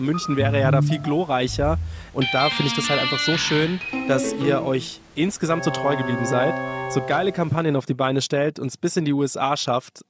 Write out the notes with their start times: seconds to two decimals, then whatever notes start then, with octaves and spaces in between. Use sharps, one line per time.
0.14 D#6
0.40 A2
0.63 D3
0.90 E5
1.05 F#5
1.49 G#1
1.61 E2
2.22 G5
2.40 C5
2.52 A#3
2.84 D4
3.01 D4
3.33 C#2
3.81 D#7
3.93 C4
4.10 C#4
4.24 A3
4.41 E3
5.48 C3 C#5